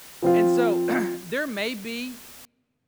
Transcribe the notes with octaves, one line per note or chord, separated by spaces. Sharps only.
F3 C4 F4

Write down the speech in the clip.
And so, there may be